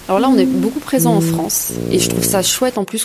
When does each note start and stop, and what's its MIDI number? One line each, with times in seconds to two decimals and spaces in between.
0.18 0.70 60
0.98 1.41 52
1.70 2.49 34